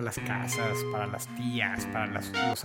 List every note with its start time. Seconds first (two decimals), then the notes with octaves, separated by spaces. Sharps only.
0.17 B2 B3
0.52 G#4 C6
1.27 A#3
1.78 G2
2.34 C4 A#4 F5 F#5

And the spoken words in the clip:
las casas, para las tías, para los